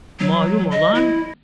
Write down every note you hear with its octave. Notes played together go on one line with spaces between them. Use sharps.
F#3
D#5
E4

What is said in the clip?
Malum olan,